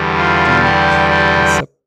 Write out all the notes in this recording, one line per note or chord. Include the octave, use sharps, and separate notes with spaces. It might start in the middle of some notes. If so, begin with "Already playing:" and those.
Already playing: E2 D3 G3
F4
G4
G4